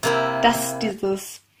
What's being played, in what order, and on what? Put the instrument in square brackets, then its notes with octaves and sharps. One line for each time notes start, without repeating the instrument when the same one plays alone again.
[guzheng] C3 A#3 E4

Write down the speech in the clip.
dass dieses